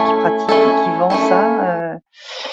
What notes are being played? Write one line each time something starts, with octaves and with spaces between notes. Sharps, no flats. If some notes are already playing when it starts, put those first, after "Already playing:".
Already playing: A3 C#4 E4 A4
A3 C#4 E4 A4
A3 C#4 E4 A4